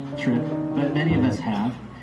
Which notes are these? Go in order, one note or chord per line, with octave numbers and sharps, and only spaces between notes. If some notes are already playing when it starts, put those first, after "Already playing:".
Already playing: C#3
D4
D#3
D#4
D#3
F4
G#2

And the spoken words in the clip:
trip, but many of us have,